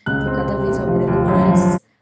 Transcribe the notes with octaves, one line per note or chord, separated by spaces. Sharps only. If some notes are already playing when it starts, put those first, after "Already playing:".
C#2 F#6
C4
C3
F1
F3
D#2
F#2
F3